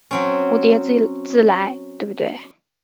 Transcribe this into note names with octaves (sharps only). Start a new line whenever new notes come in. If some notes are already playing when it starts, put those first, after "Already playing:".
F#3 C4 C#4